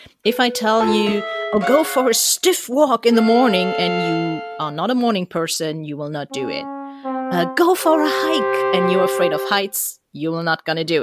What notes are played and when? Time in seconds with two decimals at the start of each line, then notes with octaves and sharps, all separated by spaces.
0.25 B4
0.81 F4 A4
1.06 G#4 E5
1.61 C#5 F5 F#5
3.10 A4 F5
6.31 C#4
7.04 C4
7.80 G4 C5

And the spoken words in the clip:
if i tell you oh go for a stiff walk in the morning and you are not a morning person you will not do it. Uh, go for a hike and you're afraid of heights you will not gonna do